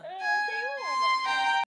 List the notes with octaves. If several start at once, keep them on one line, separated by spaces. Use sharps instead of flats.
G#5
C6
G5 A#5